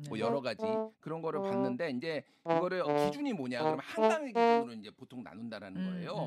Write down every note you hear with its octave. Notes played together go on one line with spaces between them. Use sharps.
A#3
A3
G3
E3
D3
D#3
A3
A#3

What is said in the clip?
뭐 네. 여러 가지 그런 거를 봤는데 이제 이거를 기준이 뭐냐? 그러면 한강의 기준으로 이제 보통 나눈다라는 음, 거예요.